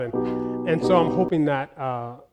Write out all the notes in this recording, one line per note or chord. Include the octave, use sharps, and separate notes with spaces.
B2 F#3 B3 D#4 G4
B2 F#3 B3 D#4 G4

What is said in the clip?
And, and so I'm hoping that uh,